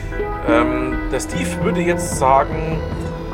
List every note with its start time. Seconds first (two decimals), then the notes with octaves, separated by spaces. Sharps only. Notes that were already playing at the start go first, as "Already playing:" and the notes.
0.19 G#4
0.48 D#4
1.35 F3
1.62 F3